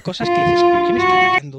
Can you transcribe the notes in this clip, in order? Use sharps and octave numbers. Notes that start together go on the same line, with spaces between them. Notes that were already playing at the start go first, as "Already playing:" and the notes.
F4
F#4